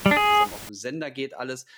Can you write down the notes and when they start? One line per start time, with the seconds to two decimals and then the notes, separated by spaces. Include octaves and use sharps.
0.06 G3
0.11 D4
0.17 G#4